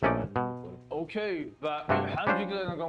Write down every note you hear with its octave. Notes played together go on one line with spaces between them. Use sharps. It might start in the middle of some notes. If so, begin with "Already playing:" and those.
A#1 A3 C#4 D#4 D5
B2
G2 C3 A3 D4 F4 F#4
G3 C#4 D4 F4 C5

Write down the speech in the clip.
تا از این می‌خوره اوکی. و این همینجوری که داره نگاه